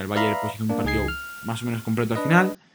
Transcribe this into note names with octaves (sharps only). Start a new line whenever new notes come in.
B4 D5 E5 F5 A#5 B5
A#3 D4
C#2 D#4 G#4 G#6 C7
F6
D4 B4 D#5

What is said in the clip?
El Bayern pues hizo un partido más o menos completo al final,